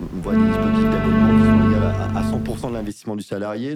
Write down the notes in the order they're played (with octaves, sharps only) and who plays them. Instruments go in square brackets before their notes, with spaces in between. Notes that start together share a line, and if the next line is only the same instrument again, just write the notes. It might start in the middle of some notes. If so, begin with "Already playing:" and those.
[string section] G1 A3